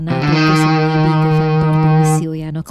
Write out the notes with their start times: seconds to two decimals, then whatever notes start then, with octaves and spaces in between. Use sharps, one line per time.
0.10 C3
0.22 D3
0.32 D#3